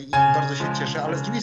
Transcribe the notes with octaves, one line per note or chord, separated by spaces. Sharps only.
C#3 G#5
F3 G#3
C#3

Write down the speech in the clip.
i bardzo się cieszę, ale z drugiej